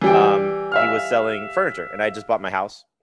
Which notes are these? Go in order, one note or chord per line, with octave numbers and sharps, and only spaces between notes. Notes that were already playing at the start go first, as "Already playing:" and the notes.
E3 G3 G5
E5 F5 F6